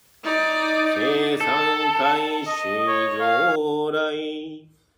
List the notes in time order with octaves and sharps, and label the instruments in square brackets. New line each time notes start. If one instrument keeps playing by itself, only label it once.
[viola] D#4 D5
[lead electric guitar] A4
[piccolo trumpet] D#5
C#5
F5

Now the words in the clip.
せいさんかいしゅ。うじょうらい。